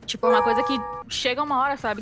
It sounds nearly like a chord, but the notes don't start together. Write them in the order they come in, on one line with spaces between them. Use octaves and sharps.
B4 D6 G#5 A#5